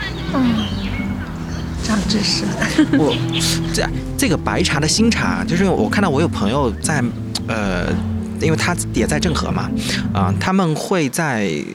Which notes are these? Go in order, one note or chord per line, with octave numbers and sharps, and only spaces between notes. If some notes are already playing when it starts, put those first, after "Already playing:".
Already playing: B1
E3
B2
D#3 F#3
F#2
G1 G3 B3
E1 G3 B3
E2
B1
B1
C2 F#3 A3
E3
C3 E3
D#3 F#3
C2 D#3
B2 E3
B2 E3
E1
F#1
C3
E1
D#3
E3
D#2
D#3
C3 E3
D#3 F#3
E2 A3 C4
G3 B3
E1 A3 C4
C3
G2 A3 C4
G2
D#2
D#2
A2 G3 B3
A2
F#2
F#1
F#2 F#3 A3
F#2
A2
A1
D#2 F#3 A3
D#2
B2 G3 B3
A3 C4
C2
G3 B3
G2 F#3 A3
E3 G3